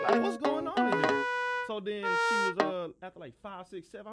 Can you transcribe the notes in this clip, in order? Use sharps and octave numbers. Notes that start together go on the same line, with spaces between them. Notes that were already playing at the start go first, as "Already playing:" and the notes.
Already playing: C#5
G#3
A#3
C#3 C#4
B3 B4
C#3
D#3
C#3
A#4
D#3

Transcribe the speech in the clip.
Like what's going on in here? So then she was uh after like five six seven.